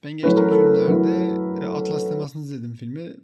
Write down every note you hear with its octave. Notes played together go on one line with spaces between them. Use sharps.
F#3 A3 C#4 E4 B4
A#4
A4
A#4
F#3 A3 C#4 E4 B4